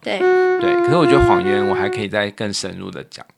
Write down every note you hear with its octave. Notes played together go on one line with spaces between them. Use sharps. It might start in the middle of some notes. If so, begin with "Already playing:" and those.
F#4
F4
F4
F#4